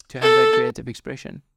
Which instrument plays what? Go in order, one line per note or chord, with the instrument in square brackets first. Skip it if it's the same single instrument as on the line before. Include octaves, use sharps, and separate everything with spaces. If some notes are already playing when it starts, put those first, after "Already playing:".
[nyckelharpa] A4